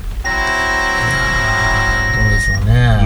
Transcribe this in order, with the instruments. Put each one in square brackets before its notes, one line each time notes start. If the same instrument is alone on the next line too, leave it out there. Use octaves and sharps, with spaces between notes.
[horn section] F#3 C4 E4 [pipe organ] A#6